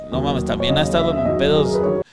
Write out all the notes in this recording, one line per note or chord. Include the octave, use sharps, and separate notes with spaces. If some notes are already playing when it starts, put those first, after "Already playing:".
Already playing: D#5
D#2 D#3 F#3
C#5
D#2 C#3 F#3 D#5
E5
E5
F#2 D#3 F#3 D#5
G#4
A#4
B4
D#3 F#3 C#5